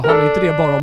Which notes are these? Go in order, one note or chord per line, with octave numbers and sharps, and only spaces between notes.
A#4
D4 A4